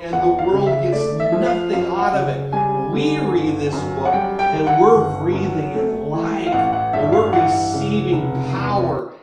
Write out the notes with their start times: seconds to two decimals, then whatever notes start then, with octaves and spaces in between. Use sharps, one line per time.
0.13 E2 F#5
0.39 F5
0.52 C#3
0.67 E5
0.92 A3 D5
1.20 E5
1.32 F3
1.46 F5
1.73 F#2 F5
1.99 F#5
2.13 C#3
2.52 G3 G#5
2.93 D3
3.32 G1
3.72 F#2
4.05 F#5
4.13 G3 G5
4.39 G5
4.53 D#3
4.67 F#5
4.92 G1
5.32 F#2
5.74 A3
6.14 E3
6.46 F5
6.52 A1 F#5
6.73 F#5
6.93 G2 E5
7.13 F5
7.33 E3 F#5
7.73 C#3
8.13 F1
8.53 E2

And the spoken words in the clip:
and the world gets nothing out of it. We read this book and we're breathing in life and we're receiving power